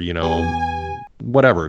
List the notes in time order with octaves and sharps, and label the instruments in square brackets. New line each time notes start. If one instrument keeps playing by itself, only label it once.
[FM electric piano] E2 B3 G4 [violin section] G#5